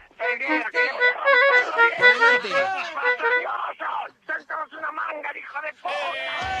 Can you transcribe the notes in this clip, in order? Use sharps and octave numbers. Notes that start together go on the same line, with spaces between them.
B4
D#4
B4
B4
C#5
B4
C#5
B4
A#4
B4
A#4
B4
C#5
B4
A#4
B4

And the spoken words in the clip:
Felguera, que le voy a romper los dientes. Por el norte. ¡Patrañosos! ¡Son todos una manga hijo de puta!